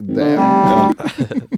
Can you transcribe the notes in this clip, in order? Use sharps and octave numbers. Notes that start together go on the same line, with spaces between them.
G#1
D3
F1 G3
B1
D2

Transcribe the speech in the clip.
Damn. Ja.